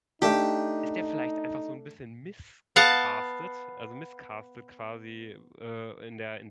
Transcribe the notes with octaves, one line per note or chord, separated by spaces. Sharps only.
A3 D4 D#4 G4
B3 F5 F#5 A5